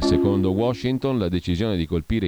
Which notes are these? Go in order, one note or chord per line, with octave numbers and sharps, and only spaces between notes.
G#3 C#4 F4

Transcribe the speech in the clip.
Secondo Washington la decisione di colpire